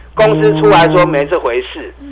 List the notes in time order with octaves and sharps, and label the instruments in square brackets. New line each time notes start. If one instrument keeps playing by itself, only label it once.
[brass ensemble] D#3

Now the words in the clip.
公司出来说没这回事，